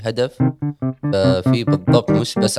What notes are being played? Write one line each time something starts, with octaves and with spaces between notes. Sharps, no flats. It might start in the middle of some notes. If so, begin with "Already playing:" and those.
C3 D#3
D3
C3
D3
C3
C3
D3
C3 D#3
D#3 G3
G3 A#3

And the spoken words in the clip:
هدف ففي بالضبط مش بس